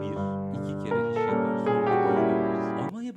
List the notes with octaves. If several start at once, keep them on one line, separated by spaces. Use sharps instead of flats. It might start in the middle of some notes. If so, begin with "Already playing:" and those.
Already playing: G2 D3 G3
G2
D3 G3
A#2 A#4
A4
G3 A#3 C#4
A#2 G#4
G4
F#4
G3 A#3 C#4
E4